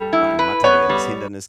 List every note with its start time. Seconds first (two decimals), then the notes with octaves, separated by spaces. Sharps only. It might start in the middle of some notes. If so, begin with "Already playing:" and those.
Already playing: G3 A4
0.13 E4
0.39 B4
0.64 B3 C#5
0.89 G3